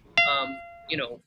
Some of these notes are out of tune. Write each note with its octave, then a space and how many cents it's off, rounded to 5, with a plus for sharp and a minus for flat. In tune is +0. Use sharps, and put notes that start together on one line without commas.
F5 -30